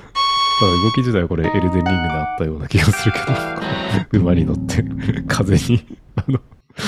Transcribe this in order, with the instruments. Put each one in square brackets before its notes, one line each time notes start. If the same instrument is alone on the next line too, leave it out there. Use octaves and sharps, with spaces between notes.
[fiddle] C#6
[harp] D#4
F#5
D6
[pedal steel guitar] F#4 G4 [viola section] F5
[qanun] E3 G3 A3
[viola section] F#3 A#5 [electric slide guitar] G#3 E4 C#5 [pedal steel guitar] C4
[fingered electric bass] D1 A1 F#3 C4